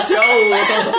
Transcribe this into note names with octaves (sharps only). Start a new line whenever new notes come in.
C#7